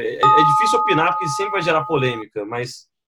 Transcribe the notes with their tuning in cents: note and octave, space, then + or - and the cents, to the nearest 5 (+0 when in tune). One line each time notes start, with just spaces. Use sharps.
A5 -35 D#6 +0